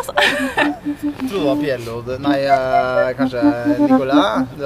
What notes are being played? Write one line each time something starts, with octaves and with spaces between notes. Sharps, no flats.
D5
C4
D4
D4
D4
C4
D4
D4
F5
F5
D5
C4
D4
D4
D4
C4
D4
C4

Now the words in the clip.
altså. Trodde det var Piello Nei, eh, kanskje Nicolas du